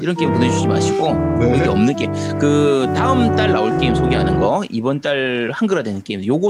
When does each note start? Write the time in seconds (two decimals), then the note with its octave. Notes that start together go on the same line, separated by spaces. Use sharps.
0.17 G2 E3 A#4
0.61 G4
1.05 E2 D3 E4
1.49 F#4
1.93 G2 D3 E4
2.81 F#2 D3 F#4
3.25 F#4
3.70 D2 C#3 E3